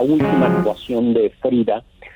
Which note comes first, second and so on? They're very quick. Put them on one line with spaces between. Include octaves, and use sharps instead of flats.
C#3 G#3 F#3 F3